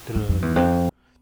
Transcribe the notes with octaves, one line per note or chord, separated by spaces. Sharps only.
G#2
F2
E2
F2